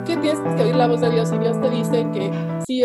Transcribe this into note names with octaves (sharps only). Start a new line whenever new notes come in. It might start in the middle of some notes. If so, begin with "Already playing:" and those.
Already playing: B2 G3 G4
D4
E3
D4
E3
A3
E3
D4
E3
E4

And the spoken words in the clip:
que tienes que oír la voz de Dios y Dios te dice que sí